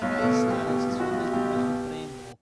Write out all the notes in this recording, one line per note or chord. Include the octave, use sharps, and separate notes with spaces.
B1 C#5
A4
B2
B1 G4
B2 G4
B1
F#4
B1
G4
B1 G4
B2